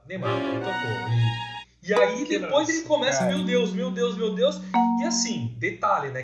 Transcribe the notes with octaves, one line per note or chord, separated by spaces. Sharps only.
C#4 E4 F4 G4 C5 D5
B3 F#5 A#5
G#5 A#5
B4
F#3
A#3 F#5